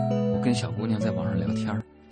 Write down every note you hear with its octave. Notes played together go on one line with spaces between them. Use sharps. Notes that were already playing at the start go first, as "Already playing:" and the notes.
Already playing: B2 G#3 E5 F#5
G#3 B4
B2
A2
A3
F#3 C#5
A2
A3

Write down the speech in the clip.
我跟小姑娘在网上聊天